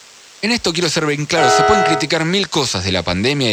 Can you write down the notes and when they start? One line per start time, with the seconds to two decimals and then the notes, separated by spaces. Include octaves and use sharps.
1.38 A2 G#4 A#4 D#5 E5 F#5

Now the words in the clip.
En esto quiero ser bien claro, se pueden criticar mil cosas de la pandemia y